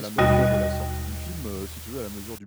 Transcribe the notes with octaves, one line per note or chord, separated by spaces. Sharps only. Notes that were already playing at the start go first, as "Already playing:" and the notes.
D#2 B2 G3 F#4 D#5 A#6